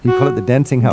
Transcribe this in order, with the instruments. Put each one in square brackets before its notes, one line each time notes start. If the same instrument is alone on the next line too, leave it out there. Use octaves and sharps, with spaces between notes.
[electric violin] F#4